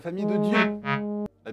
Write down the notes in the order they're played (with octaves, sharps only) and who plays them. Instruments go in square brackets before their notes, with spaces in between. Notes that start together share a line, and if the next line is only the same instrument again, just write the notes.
[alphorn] G#3
[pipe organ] F#3 A3
[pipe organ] C#3 [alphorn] G#3